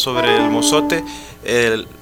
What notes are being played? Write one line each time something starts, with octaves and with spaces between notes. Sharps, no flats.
E4
G#4
D4
D4